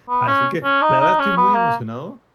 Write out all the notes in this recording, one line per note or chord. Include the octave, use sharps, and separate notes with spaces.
B3
C#4
C#4
D#4
D#4
C#4
B3
A#3